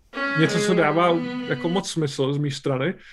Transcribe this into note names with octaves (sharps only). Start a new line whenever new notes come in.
C#4
G#3
G3
B3
B3